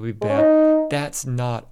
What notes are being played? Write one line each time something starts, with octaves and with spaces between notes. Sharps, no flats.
G#3
C#4
D#4